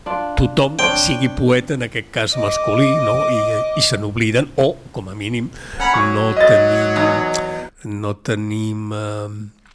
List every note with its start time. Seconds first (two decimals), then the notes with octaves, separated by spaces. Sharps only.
0.06 D4 F4
0.79 C4 D4 C#5 G5
2.30 D#5 D6
5.80 C#4 F#5 A#5 B5
5.94 F#3 C#6
6.36 D#5 A6
6.96 E2 D#4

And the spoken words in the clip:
tothom sigui poeta, en aquest cas masculí, no? i, i se n'obliden, o, com a mínim, no tenim, no tenim eh,